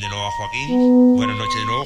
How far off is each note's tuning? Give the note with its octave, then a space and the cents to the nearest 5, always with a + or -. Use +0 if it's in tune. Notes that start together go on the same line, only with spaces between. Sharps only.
A#5 +10
B3 +15
C6 +40